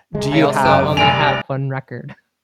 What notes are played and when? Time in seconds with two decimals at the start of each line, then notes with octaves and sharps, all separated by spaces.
0.15 C3 G#3
0.65 F#2 D#3 D6 D7
0.97 F1 G3 G#5 D7 F7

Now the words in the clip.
do I you also have only have one record.